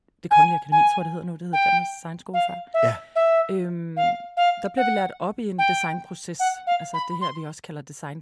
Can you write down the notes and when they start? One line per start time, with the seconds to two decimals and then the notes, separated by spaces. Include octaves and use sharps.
0.31 G#5
0.72 G#5
1.53 G5
2.34 F5
2.74 E5
3.15 E5
3.96 F5
4.37 F5
4.77 F#5
5.58 G5
6.39 F#5
6.67 F5
6.94 B5
7.21 C6